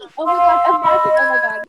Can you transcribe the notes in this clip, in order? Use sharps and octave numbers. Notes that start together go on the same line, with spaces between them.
F5 C6 E6
D#5 B5 E6
G#6